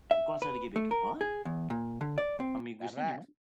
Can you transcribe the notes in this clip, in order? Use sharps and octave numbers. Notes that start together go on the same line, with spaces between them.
E5
B4
A3
A#4
G#4
E2
A#2
D3
D5
C4